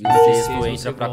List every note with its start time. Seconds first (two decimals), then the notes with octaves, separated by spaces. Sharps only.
0.05 F#5
0.10 A5
0.15 A#4